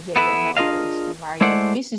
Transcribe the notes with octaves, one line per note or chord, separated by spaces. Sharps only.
B3 E4 A4 B4
D4 F4 G#4 A#4 D#5 F5
G#3 A3 E4 C5 D5 F#5